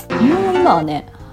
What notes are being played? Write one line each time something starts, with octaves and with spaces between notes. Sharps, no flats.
F2 B2 F3 C4
A2 G3 A#3 F#4
C#4 D4 C#5 F#5 A5
A#4 F5